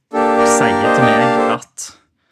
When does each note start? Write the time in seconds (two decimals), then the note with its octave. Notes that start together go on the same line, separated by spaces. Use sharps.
0.13 A#3 D4 G4 A4
0.38 A#4 D5
0.61 A#4 D5
0.84 C5 D#5
1.01 D#5 G5
1.19 F5 A5
1.36 A4 C5